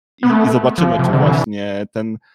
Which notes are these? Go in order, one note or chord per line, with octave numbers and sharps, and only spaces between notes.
B3
A3
F3
C3
D3
E3